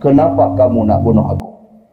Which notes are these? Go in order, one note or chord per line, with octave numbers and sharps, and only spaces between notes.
G#2 C#4
G#2
G#2
F#2
C#3
F#2